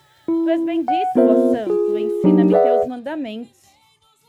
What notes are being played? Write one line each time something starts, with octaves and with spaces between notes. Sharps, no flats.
E4
F#5
B3 C4 F4 A#4 C5 E5
F4 G#4
F#3 D4 D#4 G4
G#4 B4 D5 E5 F#5